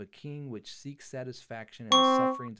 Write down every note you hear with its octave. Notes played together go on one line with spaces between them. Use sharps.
C4 C#6